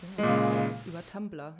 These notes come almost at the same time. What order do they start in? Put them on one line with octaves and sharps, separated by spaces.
G#3 A#2 C#3